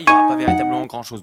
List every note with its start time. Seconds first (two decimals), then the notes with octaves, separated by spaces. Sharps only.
0.07 D#4 G#5 C#6
0.48 F#5